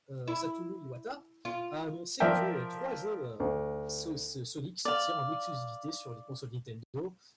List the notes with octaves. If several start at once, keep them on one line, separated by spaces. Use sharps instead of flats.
E4
F4
F3 A#4 D5 E5 G5
D2
D5 F5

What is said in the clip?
Satoru Iwata a annoncé que trois jeux So- So- Sonic sortiront en exclusivité sur les consoles Nintendo,